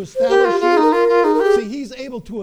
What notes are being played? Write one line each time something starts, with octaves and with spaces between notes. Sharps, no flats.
C5
G4 A#4
F4
G4
F4 G#4
G#4
D#4
A#4
F4 A#4
F4
D#4 G#4
A#4
G4 G#4